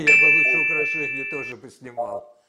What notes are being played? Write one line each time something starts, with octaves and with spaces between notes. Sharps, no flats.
A6 D7 E7